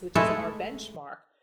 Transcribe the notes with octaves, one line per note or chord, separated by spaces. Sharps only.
G#3 A3 E4 A4 D#5 A5